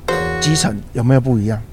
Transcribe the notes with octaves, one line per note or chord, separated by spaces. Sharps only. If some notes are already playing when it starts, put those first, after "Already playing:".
E2 A#3 F#4 C5 C#5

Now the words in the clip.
基层有没有不一样？